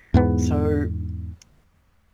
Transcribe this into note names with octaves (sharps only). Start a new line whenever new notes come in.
E2 G#2 B3